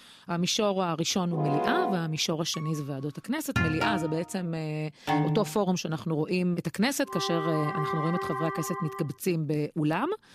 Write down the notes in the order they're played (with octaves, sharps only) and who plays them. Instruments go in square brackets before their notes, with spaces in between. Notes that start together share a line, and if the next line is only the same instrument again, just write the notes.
[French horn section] F#3 G#3 B3 F4 G4
[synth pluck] C#6
[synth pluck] F2 G#2 B2 [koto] F4
[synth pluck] D#4 F5 D#6 [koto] A#4
[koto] D3 D#3
[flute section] G4 C6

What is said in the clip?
המישור הראשון הוא מליאה, והמישור השני זה ועדות הכנסת. מליאה זה בעצם אה, אותו פורום שאנחנו רואים את הכנסת, כאשר אה, אנחנו רואים את חברי הכנסת מתקבצים באולם.